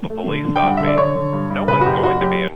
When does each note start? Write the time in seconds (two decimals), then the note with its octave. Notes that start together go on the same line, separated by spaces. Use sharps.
0.10 A3
0.28 D3
0.45 D3
0.56 G5
0.62 G2 F#5
0.77 D3 E5
0.87 D5
0.98 D3 C#5
1.15 D3
1.33 G2
1.50 G2
1.68 C#3 B4
1.81 F#4
1.86 F#1 G4
2.03 F#1 F#4
2.21 F#3 G4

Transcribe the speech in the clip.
the police on me? No one's going to be in